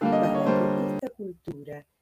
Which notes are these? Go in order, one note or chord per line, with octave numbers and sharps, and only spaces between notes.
D3 G3 A#3 F5
D#5
D#5
C#5
D3 G3 A#3 C5